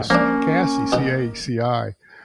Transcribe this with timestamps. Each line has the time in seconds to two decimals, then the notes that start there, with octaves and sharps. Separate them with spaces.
0.10 F3 A#3 C#4 D4
0.92 B2 D#4